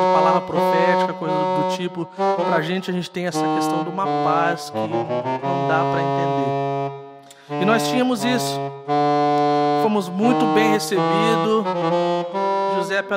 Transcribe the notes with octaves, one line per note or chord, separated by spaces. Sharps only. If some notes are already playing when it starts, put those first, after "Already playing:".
Already playing: F#3
F3
F#3
F#3
G3
F3
F#3
D#3
D3
A2
A#2
B2
C3
C#3
D3
C#3
D3
D3
D#3
E3
F#3
F3
E3
F3
G3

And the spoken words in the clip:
de palavra profética, coisa do, do tipo. Para a gente, a gente tem essa questão de uma paz que não dá para entender. E nós tínhamos isso. Fomos muito bem recebidos José e a